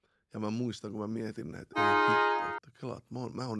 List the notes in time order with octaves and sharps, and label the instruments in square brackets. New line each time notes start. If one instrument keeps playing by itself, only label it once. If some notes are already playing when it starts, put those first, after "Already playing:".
[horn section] D#4 F4 G#4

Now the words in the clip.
ja mä muistan, kun mä mietin, että ei hitto, että kelaat, mä oon, mä oon